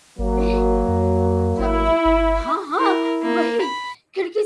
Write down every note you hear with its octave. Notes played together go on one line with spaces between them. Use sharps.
G#1 F#3 A#3
F2
G#1 E4
G1
E4 A#4
A#3
B5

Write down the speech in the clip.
बहन? चौबे जी हाँ हाँ वही, खिड़की